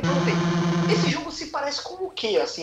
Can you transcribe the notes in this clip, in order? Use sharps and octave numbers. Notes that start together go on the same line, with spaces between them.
E3 F3